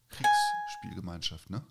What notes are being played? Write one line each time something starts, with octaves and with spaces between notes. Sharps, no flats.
G#5